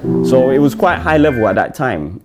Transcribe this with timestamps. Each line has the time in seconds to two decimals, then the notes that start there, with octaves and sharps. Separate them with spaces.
0.03 B2 F3 B3 E4 G4
0.36 G#5 A6
0.49 A3
0.89 E2
1.24 F#6 G6 A6 C7 D7